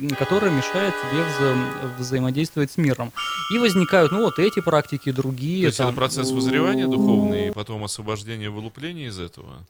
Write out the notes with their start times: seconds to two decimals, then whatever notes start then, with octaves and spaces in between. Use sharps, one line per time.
0.12 D4 G4 G#4 B4 D#5
3.16 D6 E6 F6 C#7 F7 G7
6.08 C3
6.97 G#3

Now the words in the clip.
которая мешает тебе вза- взаимодействовать с миром. И возникают, ну, вот эти практики, другие. То есть там. это процесс возревания духовный и потом освобождения, вылупления из этого?